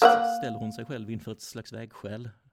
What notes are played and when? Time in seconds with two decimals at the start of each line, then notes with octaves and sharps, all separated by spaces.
0.02 A#3 E5 F#5